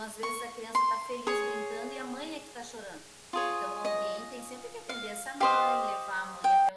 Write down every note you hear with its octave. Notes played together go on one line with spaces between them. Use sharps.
C#6
C6
G#4 C#5
F4 G#4 C#5
D#5
F5
G4 C5 D#5 F5
G5